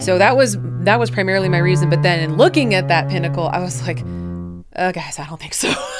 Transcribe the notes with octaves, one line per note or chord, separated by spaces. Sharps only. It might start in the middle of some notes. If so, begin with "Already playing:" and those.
Already playing: A2
B2
D3
D3
C#3
B2
F2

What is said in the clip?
So that was that was primarily my reason. But then in looking at that pinnacle, I was like, uh, guys, I don't think so.